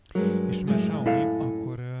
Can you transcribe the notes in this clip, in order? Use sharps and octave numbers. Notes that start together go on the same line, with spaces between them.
G2 F#3 G#3 A#4
F#2 A2 G#3
E4 A4 F5